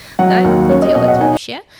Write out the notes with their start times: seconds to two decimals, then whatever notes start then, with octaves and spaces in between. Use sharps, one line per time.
0.19 F#3 F#5
0.44 D#2
0.69 C#4 C#5
0.82 D#5
0.95 B2 D#5
1.08 F#5
1.20 D#4 G#5